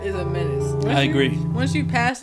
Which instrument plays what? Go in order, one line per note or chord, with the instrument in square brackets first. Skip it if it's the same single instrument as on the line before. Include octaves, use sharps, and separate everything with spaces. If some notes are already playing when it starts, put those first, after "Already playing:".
Already playing: [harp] E2
C#3 G4
E2 D4
E3
G2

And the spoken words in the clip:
is a menace. Once I you- agree. Once you pass